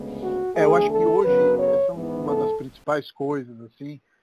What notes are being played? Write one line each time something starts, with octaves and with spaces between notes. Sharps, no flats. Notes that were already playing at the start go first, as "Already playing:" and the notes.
Already playing: D2 C#3 G#3 B3
F#4
E2 D3 A3 G#4
A4
F#2 C#3 F#3 B3 B4
C#5
G#2 E3 B3
A4